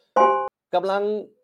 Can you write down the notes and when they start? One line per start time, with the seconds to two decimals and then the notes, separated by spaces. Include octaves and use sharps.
0.16 G4 C5 G#5 C6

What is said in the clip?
กำลัง